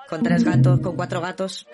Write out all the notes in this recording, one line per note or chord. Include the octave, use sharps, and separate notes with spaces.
A#3
F3
A#3
D#4
C3